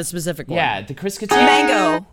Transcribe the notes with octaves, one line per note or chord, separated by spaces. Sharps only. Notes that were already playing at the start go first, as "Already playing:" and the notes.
D#4 G#4 F#5